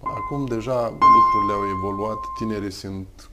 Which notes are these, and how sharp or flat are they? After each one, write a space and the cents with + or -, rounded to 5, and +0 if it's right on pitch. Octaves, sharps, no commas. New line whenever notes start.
C6 -25
C6 +5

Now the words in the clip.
Acum deja lucrurile au evoluat, tinerii sunt